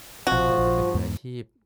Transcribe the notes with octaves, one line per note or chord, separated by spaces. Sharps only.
A#1 F3 C4 F#4
A#1
E2 G#2 B3